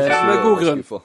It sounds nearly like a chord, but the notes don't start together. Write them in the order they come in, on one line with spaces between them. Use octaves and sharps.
D5 F#4 A4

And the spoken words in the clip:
ikke sur, med god grunn.